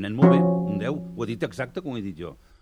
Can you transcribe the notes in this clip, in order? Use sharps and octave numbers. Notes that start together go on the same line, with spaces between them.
F3 C#4 F#4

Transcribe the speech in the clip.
nen molt bé, un 10, ho ha dit exacte com ho he dit jo.